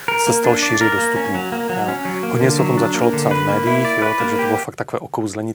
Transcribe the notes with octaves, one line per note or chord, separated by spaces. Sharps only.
A#4
A#3
D4
D5
A#4
A#3
C#4
F#3
A#3
F#3
C#4
F#3
A#3
D3
F#3
D4
A#3
D3
B4
A#3
E4
D5
B4
A#3
G4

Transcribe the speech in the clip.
se stal šíři dostupný. Jo. Hodně se o tom začalo psát v médiích, jo, takže to bylo fakt takové okouzlení